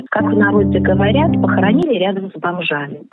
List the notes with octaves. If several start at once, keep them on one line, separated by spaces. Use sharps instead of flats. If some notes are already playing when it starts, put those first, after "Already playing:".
A2 G3 D4
F2 C3 G3
F2 C3 G3
A2 G3 C4
F3